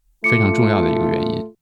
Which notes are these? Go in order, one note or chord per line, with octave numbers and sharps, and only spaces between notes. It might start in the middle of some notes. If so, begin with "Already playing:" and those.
A3 F4 D6 C#7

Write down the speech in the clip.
非常重要的一个原因，